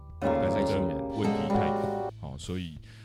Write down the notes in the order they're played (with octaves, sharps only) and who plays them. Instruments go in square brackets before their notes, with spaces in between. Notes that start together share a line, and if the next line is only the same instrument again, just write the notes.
[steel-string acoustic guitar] D#2 A3 F4 [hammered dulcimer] C#3 G3 A#3
[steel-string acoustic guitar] B2 G#3 A4
[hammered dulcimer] G3 F#4 [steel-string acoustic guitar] G#3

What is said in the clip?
啊？但是这问题太广，哦，所以